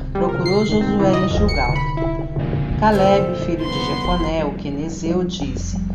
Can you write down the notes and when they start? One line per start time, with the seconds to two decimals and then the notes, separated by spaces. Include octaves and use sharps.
0.15 G3
0.29 A#4
0.46 C7
0.81 C4
0.99 E3
1.13 D#5
1.31 F2
1.49 C#7
1.76 B5
1.97 E4
2.92 E4 A4 C5
3.61 B3 C6